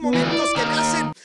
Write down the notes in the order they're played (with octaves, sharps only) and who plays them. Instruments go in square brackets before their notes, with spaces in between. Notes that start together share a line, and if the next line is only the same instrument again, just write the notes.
[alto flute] B3
[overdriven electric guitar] D2 E3
[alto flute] E4 [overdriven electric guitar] D5
[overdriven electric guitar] D#2 D#3 [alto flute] A#5
[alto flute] A#5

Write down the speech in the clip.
momentos que me hacen,